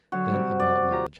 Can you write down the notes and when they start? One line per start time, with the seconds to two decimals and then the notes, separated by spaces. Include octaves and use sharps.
0.12 D3 F#3 F#4
0.31 C3 G3
0.60 D5
0.90 F4 G4 A#5